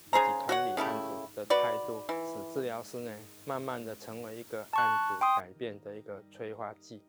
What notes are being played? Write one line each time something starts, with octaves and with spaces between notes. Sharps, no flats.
C#3 G#4 C5 A#5
F#4 C#5 F#5
C#3 A3 E4 G4
F#4 B4 D5
E3
A5 C#6 F#6
G5 C6 D#6